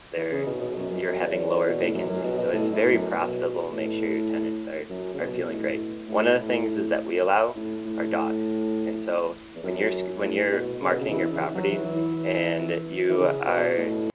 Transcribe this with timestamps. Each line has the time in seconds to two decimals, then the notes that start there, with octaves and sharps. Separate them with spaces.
0.16 E3
0.32 C#3
0.46 B2
0.61 B2
0.76 F#2
0.90 F#2
1.06 F#2
1.20 E2
1.69 B2
1.82 A2
1.94 F#2
2.09 F#2
2.24 B2
2.38 B2
2.53 A2
2.73 A2
2.93 F#2
3.13 B2
3.71 A2
4.90 F#2
5.14 C#3
5.20 B2
5.49 A2
6.08 A2
6.38 A2
7.56 A2
7.85 A2
9.55 E2
9.63 F#2
10.22 A2
10.52 B2
10.81 C#3
10.90 B2
11.01 C#3
11.11 E3
11.31 C#3
11.40 E3
11.55 F#3
11.70 E3
11.84 E3
13.09 E3
13.17 C#3
13.47 B2
13.77 A2